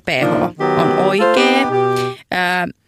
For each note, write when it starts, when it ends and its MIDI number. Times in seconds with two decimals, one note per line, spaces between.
0.20 0.45 46
0.20 0.45 53
0.20 0.45 62
0.20 0.45 63
0.58 1.11 51
0.58 1.11 54
0.58 1.11 59
0.58 1.11 67
1.18 1.34 57
1.18 1.34 65
1.18 1.34 69
1.18 1.34 72
1.37 1.68 59
1.37 1.68 63
1.37 1.68 67
1.71 2.06 47
1.71 2.06 67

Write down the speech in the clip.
pH on oikea. Öö,